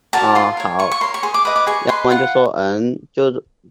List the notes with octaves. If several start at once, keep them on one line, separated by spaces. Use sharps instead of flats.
F#4 A#4 D5 A5
F4 C6
A#4 C#5
F4 C#6
C#6
A#4 C#5 C6
C#6
G#4 C6
D6
B4 D#5 D#6
D6
G#4 C#6
B4 D#5 C6
F4 F#5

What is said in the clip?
嗯好。要么就说嗯，就